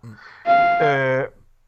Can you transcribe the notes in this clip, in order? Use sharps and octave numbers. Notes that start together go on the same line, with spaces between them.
F5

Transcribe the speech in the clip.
Mm. Øh,